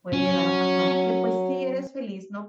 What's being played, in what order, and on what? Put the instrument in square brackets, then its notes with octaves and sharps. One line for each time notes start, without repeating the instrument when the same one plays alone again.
[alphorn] F#3 [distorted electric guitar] C#4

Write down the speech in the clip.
puede llegar a pasar que pues sí eres feliz, ¿no?